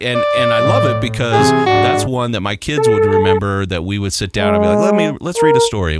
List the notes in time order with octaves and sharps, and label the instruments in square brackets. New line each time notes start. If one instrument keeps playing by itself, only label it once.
[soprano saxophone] D5
[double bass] A2
[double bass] C3 E3 [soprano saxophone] G#4
[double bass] G#2 D4 [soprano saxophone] F#4
[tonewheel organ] A4
[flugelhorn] G#3
A#4